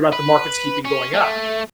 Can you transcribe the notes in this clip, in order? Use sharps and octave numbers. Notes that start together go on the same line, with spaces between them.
B4
C#4
A3